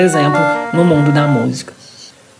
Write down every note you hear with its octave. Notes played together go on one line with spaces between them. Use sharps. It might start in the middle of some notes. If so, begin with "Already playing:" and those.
Already playing: F#5
F#4
D4 F5
A#3
A#3
A#3
D4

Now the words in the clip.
exemplo, no mundo da música.